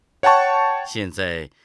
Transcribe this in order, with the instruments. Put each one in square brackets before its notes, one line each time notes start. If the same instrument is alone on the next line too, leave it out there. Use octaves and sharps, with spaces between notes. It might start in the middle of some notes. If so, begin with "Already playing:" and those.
[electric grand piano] C#5 F#5 G5 A5 C#6